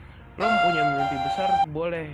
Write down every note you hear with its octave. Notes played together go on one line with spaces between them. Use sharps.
F5
G5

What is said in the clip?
lo punya mimpi besar boleh.